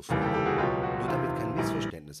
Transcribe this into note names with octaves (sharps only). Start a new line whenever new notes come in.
F1 D#2 C#3 E3 G3
G4 A4
G4 A4
F#4 G#4
C#2 B2 F#3 F4 G4
F#4
E2 C3 D#3 F4
A#1 A2 E3 G3